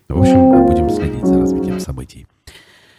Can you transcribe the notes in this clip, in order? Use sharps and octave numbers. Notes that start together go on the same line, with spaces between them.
F#3 C4
A#3 F4 C5
G#2
F#3 C#4 F#4
F#3